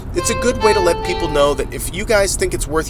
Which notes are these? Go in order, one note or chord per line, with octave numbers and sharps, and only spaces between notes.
C5
A4
G4